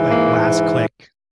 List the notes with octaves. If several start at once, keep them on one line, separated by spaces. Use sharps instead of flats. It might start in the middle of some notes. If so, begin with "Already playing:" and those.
Already playing: G#2 E3
A#3